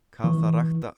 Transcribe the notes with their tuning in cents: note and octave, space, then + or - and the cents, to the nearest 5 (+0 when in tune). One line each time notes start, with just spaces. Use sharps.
E3 -25